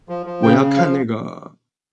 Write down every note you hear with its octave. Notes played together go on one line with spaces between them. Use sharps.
F3
F3
C#3 G5
C#3
F3 F5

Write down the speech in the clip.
我要看那个